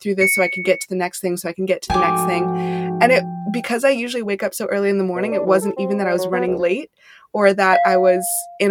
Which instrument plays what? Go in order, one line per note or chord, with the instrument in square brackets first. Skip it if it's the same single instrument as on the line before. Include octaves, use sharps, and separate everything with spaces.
[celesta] C#7
[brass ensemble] G#2 A3 F#4 [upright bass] F3 [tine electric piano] G5 [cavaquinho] G#5 D6
[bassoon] B2
D4
E3
A4
C4
G3
F#3
B3
C#2
F3
[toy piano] F5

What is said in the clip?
through this so I can get to the next thing, so I can get to the next thing. And it, because I usually wake up so early in the morning, it wasn't even that I was running late or that I was in